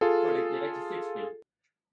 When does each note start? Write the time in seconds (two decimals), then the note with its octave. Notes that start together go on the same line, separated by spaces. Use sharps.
0.01 F4 G#4 A4